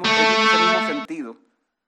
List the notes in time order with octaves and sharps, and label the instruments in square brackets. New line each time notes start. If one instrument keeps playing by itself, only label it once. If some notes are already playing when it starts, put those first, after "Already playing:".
[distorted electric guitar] A3